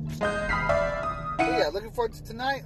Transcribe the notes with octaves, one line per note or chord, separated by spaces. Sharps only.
G#3 D#5 G6
B5 D#6 F6 B6 C7
D5 E5
D#6
E4 F#5 C#7 D#7